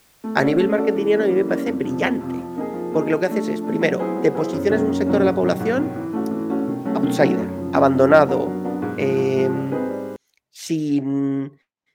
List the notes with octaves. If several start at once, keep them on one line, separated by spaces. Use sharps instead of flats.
A3
C#4 F#4 A4 D5
A3
C#4 F#4 A4 D5
E3
G3 A#3 C#4
E3
G3 A#3 C#4
F2
C3 F3
F2
C3 F3
F3
A#3 D#4 G#4
F3
A#3 D#4 G#4
F3
A3 D4
F3
A3 D4
F#3
B3 E4 G#4 C5
F#3
B3 E4 G#4 C5
F#2
D#3 F#3 A#3 C#4
F#2
D#3 F#3 A#3 C#4
G#2
D#3 F#3
G#2
D#3 F#3
E3
A3 C#4 F#4
E3
A3 C#4 F#4
D#3
F#3 A3 C#4 F#4
D#3
F#3 A3 C#4 F#4
F#2
C#3 F3
F#2
C#3 F3
F#3
B3 D4 F#4 A#4
F#3
B3 D4 F#4 A#4
G#2
F3 G#3
G#2
F3 G#3
G3
C4 D#4 G#4 B4
G3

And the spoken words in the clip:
a nivel marketingiano a mí me parece brillante, porque lo que haces es, primero, te posicionas en un sector de la población outsider, abandonado, em, sin,